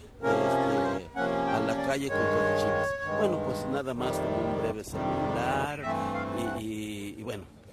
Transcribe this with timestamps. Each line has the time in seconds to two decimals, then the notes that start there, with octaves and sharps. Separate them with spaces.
0.22 C3 F3 A#3 C#4 A#4
0.84 C5
1.16 C3 F3 A#3 C#4 F#5
1.47 G5
1.77 D5
2.09 G2 D#3 G#3 C#5
3.03 G2 D#3 G#3
3.95 F2 C3 D#3 G3
4.89 F2 C3 D#3 G3
5.82 G2 E3 A3 C4 E5
6.14 F5
6.45 F#5